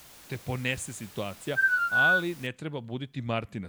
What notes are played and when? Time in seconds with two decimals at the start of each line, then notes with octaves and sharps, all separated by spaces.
1.56 G6
1.67 F#6
1.78 F6
1.89 F#6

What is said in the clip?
te ponese situacija, ali ne treba buditi Martina.